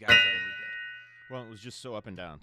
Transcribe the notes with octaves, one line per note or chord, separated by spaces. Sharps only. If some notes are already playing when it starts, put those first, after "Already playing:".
F#6 A#6 B6 D#7 F7